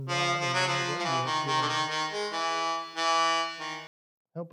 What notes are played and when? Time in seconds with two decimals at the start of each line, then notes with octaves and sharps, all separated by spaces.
0.09 F3
0.40 F3
0.54 F#3
0.67 F3
0.99 F3
1.04 E3
1.26 D#3
1.46 D#3
1.61 D3
1.68 D#3
1.89 D#3
2.11 G#3
2.32 E3
2.96 E3
3.60 D#3